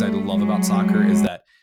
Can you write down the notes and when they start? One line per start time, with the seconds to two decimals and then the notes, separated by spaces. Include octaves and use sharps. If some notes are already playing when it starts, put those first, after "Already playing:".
Already playing: G3 A3
0.35 F#3 G#3